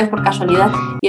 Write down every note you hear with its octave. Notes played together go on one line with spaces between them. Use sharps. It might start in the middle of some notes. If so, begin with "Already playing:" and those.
Already playing: G#3
C#3 D#6 F6
E6
B2 D#6 F6
C#6 D#6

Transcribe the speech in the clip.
vez por casualidad y